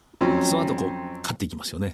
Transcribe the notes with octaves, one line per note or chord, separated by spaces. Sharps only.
F2 F#3 C4 C#4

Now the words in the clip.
その後こう、勝っていきますよね。